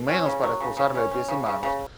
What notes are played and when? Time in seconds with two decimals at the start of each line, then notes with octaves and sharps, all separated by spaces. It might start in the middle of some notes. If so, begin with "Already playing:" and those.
0.09 C#4
0.26 C#3
0.43 F#3
0.61 C#3
0.77 C#3
0.95 C#4
1.11 C#4
1.29 C#3
1.46 C#3
1.63 C#3